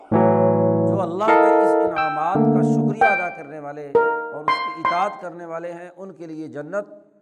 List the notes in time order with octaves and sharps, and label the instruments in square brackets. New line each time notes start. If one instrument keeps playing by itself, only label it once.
[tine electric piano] A2 E3 F#3
E4 A4 A#4 D#5 F5 A5
G5 E6
D3 A3 A#3
[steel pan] G5
A#4
C6
C6